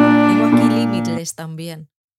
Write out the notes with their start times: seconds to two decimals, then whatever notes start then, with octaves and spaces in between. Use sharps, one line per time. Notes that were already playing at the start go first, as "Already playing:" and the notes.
Already playing: A#2 D4
0.52 A#2